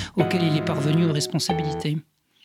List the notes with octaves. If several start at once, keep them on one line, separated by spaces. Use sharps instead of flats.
G#2 E3 F3 F#4 D#5 F#5
E2 A4 G5